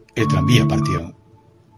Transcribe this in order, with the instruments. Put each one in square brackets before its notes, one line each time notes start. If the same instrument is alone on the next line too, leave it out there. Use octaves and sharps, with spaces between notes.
[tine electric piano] D3 A3 D4 C#6
D3 A3 E4
D3 D6